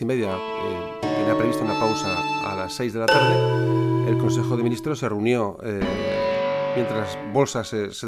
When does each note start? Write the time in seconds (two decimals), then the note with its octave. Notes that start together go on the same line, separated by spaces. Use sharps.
0.18 A3 E4
1.03 D3 D#4 F#4 C#5
1.66 A5 E6
3.08 B2 E4 A4 C5 A5
5.81 D3 G3 A3 B3 C#5 G#5 B5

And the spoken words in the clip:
y media, eh, tenía previsto una pausa a las 6 de la tarde. El Consejo de Ministros se reunió eh, mientras bolsas se,